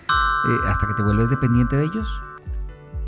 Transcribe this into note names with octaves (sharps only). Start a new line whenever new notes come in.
C6 D6 E6 F#6 G6